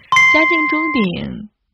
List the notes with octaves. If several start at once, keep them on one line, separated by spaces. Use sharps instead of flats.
C6 C7